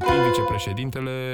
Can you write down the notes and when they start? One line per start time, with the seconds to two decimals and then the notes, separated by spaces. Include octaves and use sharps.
0.01 F#4
0.03 C5
0.06 B4
0.08 F4